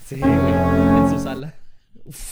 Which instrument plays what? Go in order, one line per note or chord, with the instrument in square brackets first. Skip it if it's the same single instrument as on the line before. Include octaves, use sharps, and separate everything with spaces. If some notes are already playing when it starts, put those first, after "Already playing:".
[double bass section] F1 C3 A3 C#4